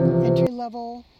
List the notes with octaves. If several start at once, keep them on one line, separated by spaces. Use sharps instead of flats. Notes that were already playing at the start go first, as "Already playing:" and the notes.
Already playing: C2 C3 E3 F3